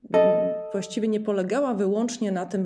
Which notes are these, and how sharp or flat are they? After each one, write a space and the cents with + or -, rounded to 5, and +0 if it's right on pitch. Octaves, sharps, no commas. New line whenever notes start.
A4 +0 D#5 +0